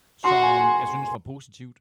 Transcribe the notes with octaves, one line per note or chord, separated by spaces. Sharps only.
F#4 C6
G#5
G#5